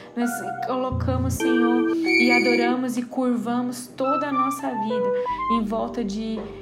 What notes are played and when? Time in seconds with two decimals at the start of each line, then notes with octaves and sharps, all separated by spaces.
0.22 F5 F#5
0.92 F2 A#2
1.40 E4 A4 D6 G6
2.06 F#4 C#7 D7
4.04 E6
4.32 D6
4.59 A5
4.90 B4
5.26 B5
5.38 C6